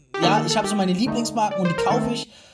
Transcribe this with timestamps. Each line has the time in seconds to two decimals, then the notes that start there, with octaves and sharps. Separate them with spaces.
0.14 G4
0.22 D#3 A#3 D#4 A4
0.36 A4
0.51 A4
0.64 G4
1.06 D3 A3 D#4
1.51 D5
1.65 C5
1.78 A#4
1.90 D#3 A3 C4 A4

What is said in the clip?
ja, ich habe so meine Lieblingsmarken und die kaufe ich